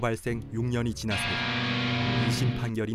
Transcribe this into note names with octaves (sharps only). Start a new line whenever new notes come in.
C#2 G#2
F#2
B2 A#3
G2
A1 G#2 G3
G#2 D3